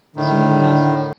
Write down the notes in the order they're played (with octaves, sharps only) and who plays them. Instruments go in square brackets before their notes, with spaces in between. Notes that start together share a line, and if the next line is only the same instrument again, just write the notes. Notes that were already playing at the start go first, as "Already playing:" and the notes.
[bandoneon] A2 D#3 [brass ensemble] D3